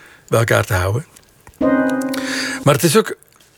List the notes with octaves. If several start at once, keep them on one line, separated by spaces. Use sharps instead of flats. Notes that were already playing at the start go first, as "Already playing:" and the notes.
C4 C#4 D#4 B4 C5 D#5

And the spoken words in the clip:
bij elkaar te houden. Maar het is ook...